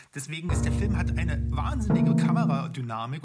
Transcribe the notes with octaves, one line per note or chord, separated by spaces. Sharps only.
C#2 G2 A#2
C#3 E3 A3 A#3